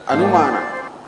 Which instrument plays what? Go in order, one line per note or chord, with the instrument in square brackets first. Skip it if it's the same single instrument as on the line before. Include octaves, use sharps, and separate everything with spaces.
[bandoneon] G#2 F3 A#3 D#4 [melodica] C5
[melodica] D5
C5
D5
C5
D5
C5